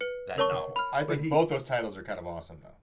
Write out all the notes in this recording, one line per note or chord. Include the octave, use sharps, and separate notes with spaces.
B4 C#7
A#4 C#5 A5 C#6
B5 F6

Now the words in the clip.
that mm-hmm. novel. I But think he- both those titles are kind of awesome, though.